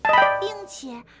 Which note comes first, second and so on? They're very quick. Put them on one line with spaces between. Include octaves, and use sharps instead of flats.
A5 D#5 B5 G5 D5